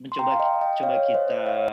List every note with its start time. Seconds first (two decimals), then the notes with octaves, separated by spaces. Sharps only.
0.12 C6
0.19 G5 A#5
0.32 F5
0.40 D#5 G5
0.61 D#5 G5
0.83 C#5 F5
1.14 C5 D#5
1.46 C#5 F5